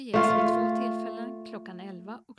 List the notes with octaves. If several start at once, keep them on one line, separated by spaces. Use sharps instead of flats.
A3 F4